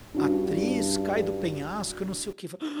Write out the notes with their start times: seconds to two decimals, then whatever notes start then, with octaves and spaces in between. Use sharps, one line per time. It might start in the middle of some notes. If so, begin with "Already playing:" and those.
0.15 G2 C#4 D4 E4 F#4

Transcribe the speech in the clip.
atriz cai do penhasco, não sei o que.